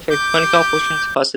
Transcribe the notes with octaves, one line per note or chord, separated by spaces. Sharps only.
D6 G6